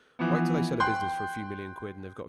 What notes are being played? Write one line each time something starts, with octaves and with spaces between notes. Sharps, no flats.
E3 F3 B3
G5 C6 F#6 G6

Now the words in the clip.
Wait till they sell a business for a few million quid and they've got a